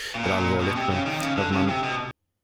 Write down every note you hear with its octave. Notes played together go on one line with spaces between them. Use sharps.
A#2
B2
A#2
B2
C3
C#3
D#3
C#3
D3
C#3
C3
B2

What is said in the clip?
eller allvarligt, men att man